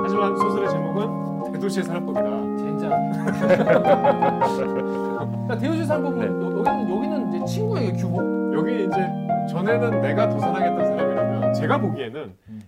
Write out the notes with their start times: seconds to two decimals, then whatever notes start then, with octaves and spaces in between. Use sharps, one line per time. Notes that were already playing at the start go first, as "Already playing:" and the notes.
Already playing: G3 C#4 G4 A#4 C#6
0.15 C#6
0.40 C6
0.65 D#3 G3 C#4 C#5
1.41 G3 C4 F4
2.15 G#3 C#4 G#4 D#5
2.91 D#3 G#3 C#4 F5
3.41 C#5
3.66 F3 A#3 F4 G#4 D#5
3.84 G5
4.04 G#5
4.22 G#5
4.41 G3 C#4 G4 A#4 A#5
5.16 A#2 G3 A#3
5.91 F3 C4 F4 A#4
6.66 G#3 C4 F4 G#5
7.41 A#2 F3 A#3
8.16 G3 A#3 D#4 A#4
8.91 D#3 G3 A#3 G5
9.29 F5
9.67 A#2 G#3 C#4 F4 D#5
9.92 C#5
10.18 D#5
10.42 G3 C4 F4 G#4 G5
10.61 F5
10.80 D#5
10.99 C#5
11.17 A#2 G#3 C4 D#5
11.42 D#5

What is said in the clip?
하지만 소설의 제목은 대도시의 살인법이다. 젠장. 대우시 상법은 네. 여, 여기는 여기는 이제 친구에게 규호. 여기 이제 전에는 내가 더 사랑했던 사람이라면 제가 보기에는 음.